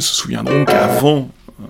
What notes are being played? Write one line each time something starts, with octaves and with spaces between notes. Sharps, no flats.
F#4 C5 D5
B1 F2 G#2 G3 F#4 A4